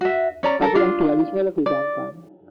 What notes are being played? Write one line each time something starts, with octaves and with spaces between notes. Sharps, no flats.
F#4 E5
C#4 D5 A#5
A4 A#4
D4 F4
D5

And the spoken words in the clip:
Tapi yang dualisme lebih gampang.